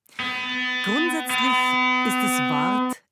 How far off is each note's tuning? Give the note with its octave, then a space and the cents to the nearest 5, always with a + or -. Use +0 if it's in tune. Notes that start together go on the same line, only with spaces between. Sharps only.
B3 +30
B3 +40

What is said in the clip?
Grundsätzlich ist das Wort